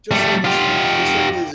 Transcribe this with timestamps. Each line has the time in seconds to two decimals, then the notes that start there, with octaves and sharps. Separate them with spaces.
0.11 G3 A3
0.44 F4 G4